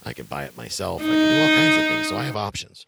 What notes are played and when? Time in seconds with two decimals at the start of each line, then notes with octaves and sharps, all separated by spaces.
1.02 D#4